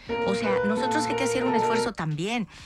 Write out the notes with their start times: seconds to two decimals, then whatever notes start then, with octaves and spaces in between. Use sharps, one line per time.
0.09 A#2 A#4
0.43 B4
0.77 A#2 A4
1.11 A#4
1.40 A#4
1.46 B2 A4
1.63 A#4